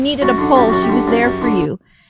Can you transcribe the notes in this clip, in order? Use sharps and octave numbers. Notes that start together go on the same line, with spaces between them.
F#2 F#4
D3
F#2 G4
F#2 F#4
G4
D3
F#2
F#2
D3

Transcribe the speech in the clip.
needed a pull she was there for you